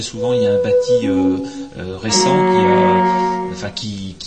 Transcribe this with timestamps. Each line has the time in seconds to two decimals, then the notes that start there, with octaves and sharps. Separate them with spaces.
0.16 B4
1.01 C#4
2.09 F#3 A#3